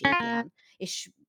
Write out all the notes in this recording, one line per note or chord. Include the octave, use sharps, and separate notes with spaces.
C#4
F4
A#3